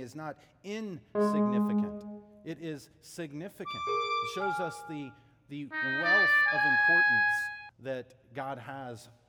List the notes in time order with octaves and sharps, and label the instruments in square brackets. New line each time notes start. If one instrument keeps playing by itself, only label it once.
[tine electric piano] G#3
[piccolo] D6
[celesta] G#4 A#4
G#5 F6
[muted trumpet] D#4
D5
G#5